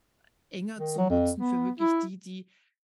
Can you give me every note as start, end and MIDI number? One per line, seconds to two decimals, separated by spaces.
0.78 0.93 51
0.98 1.07 54
1.10 1.31 41
1.38 1.71 59
1.79 2.04 64